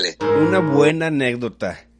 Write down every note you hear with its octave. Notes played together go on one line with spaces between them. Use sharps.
G#2 E4 A#4 C6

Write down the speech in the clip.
una buena anécdota